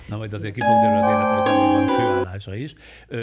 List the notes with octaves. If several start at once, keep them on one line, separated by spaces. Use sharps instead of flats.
A3 D5 G#5
A3 C5 G5 A5 D6
C#4 D#4 C#5 G#5
C4 F#4 B4